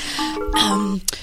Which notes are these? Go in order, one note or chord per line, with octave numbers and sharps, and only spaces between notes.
D#4 D6
G#4 B4
D#4 D#6
D6
G#4 B4 C6
D6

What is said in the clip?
Ähm,